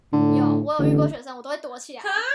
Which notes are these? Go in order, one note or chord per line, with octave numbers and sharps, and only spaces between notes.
A2 D3
A1 D3